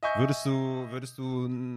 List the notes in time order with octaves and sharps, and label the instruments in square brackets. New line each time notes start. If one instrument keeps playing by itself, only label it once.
[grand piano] D#5 E5 G#5 C#6 G6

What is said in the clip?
Würdest du, würdest du,